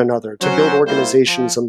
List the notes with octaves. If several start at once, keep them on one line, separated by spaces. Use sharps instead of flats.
F#3 C#4 C5
G3 A#3 E4 F4 C5
F3